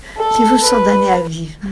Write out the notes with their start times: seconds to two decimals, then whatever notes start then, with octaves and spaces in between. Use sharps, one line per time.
0.17 A4
0.61 B4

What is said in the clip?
qui, vous sont données à vivre,